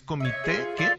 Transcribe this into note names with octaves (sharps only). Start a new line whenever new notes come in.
C#5 D#5 E5
F4 G#4
A4 D5 F5 C6